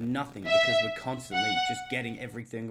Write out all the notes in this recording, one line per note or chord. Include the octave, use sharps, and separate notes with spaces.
E5
F#5